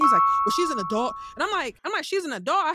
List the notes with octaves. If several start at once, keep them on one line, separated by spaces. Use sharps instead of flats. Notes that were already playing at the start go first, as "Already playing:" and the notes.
C#6 E6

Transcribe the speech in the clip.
He's like, "Well, she's an adult," and I'm like, "I'm like, she's an adult." I